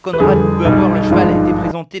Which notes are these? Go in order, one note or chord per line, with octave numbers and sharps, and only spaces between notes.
B4
F2 D3 G3 G#4
B1 B2 G3
G#1 G2 F3 G#3